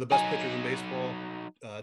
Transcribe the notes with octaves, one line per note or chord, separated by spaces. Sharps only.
F#3 D#4 G#5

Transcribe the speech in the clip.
the best pitchers in baseball uh,